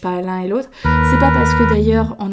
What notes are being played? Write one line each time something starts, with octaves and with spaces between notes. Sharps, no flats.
D#2 A#4 B4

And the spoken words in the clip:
pas l'un et l'autre. C'est pas parce que d'ailleurs on